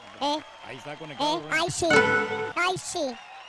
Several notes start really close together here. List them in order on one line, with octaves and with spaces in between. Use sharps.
F#5 A4 B4